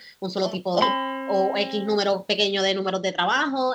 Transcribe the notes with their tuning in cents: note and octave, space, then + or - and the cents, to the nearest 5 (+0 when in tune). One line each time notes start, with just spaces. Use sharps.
C4 +35 B5 +45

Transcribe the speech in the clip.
un, solo tipo de o X número pequeño de números de trabajo.